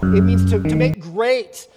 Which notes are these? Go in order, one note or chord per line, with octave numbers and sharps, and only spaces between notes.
F#2
D#3